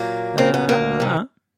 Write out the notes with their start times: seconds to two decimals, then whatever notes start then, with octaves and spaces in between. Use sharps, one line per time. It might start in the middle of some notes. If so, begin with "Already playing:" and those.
Already playing: A#2 F#3 A#3
0.38 A#3 C4
0.54 B3
0.69 A#3
1.00 C3 D#3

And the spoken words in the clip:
Uh, ja.